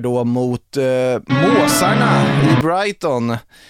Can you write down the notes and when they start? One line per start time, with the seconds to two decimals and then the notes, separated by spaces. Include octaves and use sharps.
1.30 C#4
1.51 D4
1.70 E5
1.85 C#2
2.24 C#3
2.47 B2